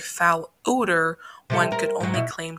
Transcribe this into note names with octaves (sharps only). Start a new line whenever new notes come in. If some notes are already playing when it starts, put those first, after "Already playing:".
C3 G3 A4
A#4
G#2 F#3
B2 E4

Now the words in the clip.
foul odor. One could only claim